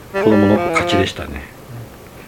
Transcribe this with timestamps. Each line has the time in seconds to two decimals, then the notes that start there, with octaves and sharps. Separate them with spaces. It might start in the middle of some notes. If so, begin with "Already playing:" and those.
0.15 G3
0.23 A3
0.31 G3
0.57 F3
0.69 E3
0.80 F3
0.91 F3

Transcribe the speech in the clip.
子供の勝ちでしたね。